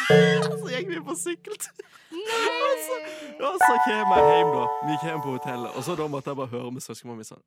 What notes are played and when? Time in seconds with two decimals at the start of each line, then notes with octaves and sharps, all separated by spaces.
0.10 D3 F3 A4 A#4 F#5
3.61 F#5 A5 B5
4.16 A4 D5 A#5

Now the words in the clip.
Så gikk vi på sykkeltur. Og så, og så kom jeg hjem, da. Vi kom på hotellet, og så da måtte jeg bare høre med søskenmor mi sånn